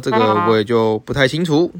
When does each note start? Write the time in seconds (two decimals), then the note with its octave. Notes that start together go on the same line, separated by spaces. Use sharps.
0.12 A3
0.19 B3
0.27 G3
0.34 F3